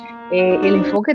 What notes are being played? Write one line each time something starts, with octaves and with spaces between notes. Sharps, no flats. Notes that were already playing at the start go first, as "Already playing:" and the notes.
Already playing: A#3
F#4
D#4
D4
C4